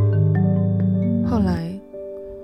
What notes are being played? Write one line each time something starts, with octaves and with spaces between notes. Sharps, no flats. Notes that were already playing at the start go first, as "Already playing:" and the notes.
Already playing: G#2
D#3
F#3
G#2
F#3
A#3
E2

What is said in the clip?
后来，